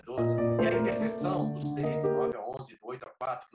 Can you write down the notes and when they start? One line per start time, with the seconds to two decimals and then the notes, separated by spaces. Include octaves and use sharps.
0.17 A#2 D#5
0.38 A#2 D5
0.59 A3 C5
0.73 A#4
0.79 A3
0.87 D5
1.00 A3
1.21 D3
1.42 A3
1.63 D3
1.83 A#3 D#5
2.04 A#3 G4